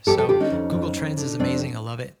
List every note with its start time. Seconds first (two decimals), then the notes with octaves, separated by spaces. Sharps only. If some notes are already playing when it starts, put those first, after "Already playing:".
0.07 F2 G4 A4
0.18 G4 A4
0.29 D3 F4 G4
0.40 C#4 D#4
0.51 F2
0.73 F2
0.95 F2
1.17 D3
1.39 F2 C4 D4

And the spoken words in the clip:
So, Google Trends is amazing. I love it.